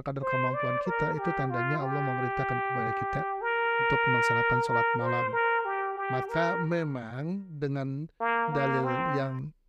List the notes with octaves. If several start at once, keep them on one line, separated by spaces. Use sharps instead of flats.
C5
D5
A#4
G4
F4
G4
A#4
A#4
C5
A#4
G4
G4
A#4
A#3
A#3
C4